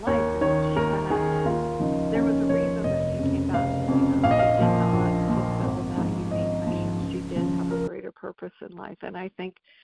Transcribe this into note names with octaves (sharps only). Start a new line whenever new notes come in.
D#2 C#5
D#3 C#5
D#2 A#4
D#3 G#4
D#2 F4
C#3 F3 D#4
D#2 C#4
C#3 F3 C#5
F1 D#5
F2 C#3
F1 F5
F2 C#3
A#1 F5
D#5
F5
A#2 F3
A#1
A#2 F3
G#1
G#2 F3
G#1 D#5
G#2 F3
C#2
C#3 F3
A#4